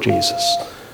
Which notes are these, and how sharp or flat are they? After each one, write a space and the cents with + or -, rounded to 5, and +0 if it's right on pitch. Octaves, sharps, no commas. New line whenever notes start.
F5 -20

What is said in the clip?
Jesus,